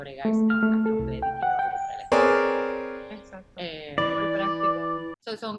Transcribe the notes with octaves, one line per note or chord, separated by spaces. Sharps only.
A3
F6
A3
A4
C2
G5
F#5
G5
C4 G#4 A#4 B4 C#5 D5
E3 D5